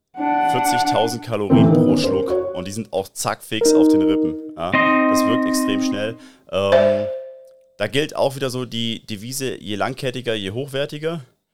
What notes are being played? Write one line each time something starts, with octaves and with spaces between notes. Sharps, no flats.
D4 F#5
A2 C3 E3 C4
D#3 B3
C#4
A#4 C5
F#4 C#5
D#4 A#4
C4 D#4 D#5 C6
C5 D5 E5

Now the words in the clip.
40.000 Kalorien pro Schluck und die sind auch zackfix auf den Rippen. Ja? Das wirkt extrem schnell. Ähm, da gilt auch wieder so die Devise, je langkettiger, je hochwertiger.